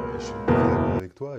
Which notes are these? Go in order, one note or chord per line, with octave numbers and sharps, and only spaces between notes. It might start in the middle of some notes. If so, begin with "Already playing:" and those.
Already playing: C#2 B2 A#3
F#1 E2 B2 A#3